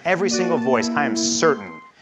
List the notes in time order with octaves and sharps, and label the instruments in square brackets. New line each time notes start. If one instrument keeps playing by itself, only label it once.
[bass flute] A#3
[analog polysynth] F#4 D5 D#7
A5
E4
C6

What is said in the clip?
Every single voice, I am certain